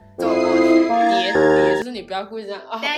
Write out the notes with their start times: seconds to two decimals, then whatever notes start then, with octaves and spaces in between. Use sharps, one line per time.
0.19 F2 E4 D#6 C7
0.90 A#3 A#5 G#6 A6
1.35 D#2